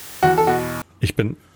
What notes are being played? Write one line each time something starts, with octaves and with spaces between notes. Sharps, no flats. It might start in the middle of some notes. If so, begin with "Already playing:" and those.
E2 F#4
A4
B2 F#4